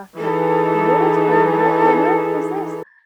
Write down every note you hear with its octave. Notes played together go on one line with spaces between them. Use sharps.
E3 D#4 G#4 A4